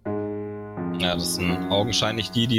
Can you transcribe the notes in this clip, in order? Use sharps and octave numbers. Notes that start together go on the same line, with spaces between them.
G#2 G#3
F2 F3
F3
F#2 F#3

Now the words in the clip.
Ja, das sind augenscheinlich die, die